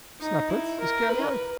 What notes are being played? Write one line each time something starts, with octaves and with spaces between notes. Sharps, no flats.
D#4
E4
A#4
B4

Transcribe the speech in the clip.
Ik snap het. Dat is kei Ja. leuk.